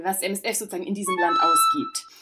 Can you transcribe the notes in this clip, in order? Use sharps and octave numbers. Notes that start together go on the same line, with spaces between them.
C#6
A5
E6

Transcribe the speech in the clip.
was MSF sozusagen in diesem Land ausgibt.